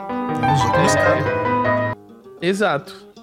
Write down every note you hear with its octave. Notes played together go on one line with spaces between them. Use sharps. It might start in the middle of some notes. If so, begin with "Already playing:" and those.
Already playing: G3
B3
D#3
G5
G2 A5
B5
G3
C5
G2 D#5
D#5
D#3 C5
A2 B4
B3 B4
A2 D#5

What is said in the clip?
Usou como é, escada. Exato.